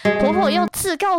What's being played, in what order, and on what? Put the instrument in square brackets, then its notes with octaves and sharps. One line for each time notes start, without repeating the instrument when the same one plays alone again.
[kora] G#3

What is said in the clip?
婆婆又自告。